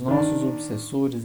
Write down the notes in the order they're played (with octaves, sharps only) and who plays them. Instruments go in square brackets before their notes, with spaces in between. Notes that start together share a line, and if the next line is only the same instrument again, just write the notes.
[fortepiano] D#3 D4